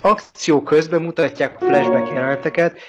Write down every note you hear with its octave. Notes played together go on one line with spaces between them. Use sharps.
F#4
A#3
C#5